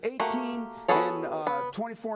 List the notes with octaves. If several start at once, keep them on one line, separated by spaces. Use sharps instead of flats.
A3 A#3 F#4 G4
B3 F#4 G#4 A4 C#5
B3